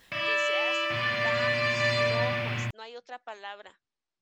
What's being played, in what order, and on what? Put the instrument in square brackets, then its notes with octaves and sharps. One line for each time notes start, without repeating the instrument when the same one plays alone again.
[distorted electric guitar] E4 [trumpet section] D5
[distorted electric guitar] A#2 B3